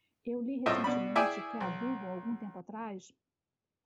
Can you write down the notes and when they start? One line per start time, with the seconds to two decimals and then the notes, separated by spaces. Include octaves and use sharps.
0.66 C2 A2 F4 C5 D#5 E5
0.84 B2 D4 B5
1.16 E4 G#4 D5 E5 G5 G#5
1.61 B1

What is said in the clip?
eu li recentemente que a Google, algum tempo atrás,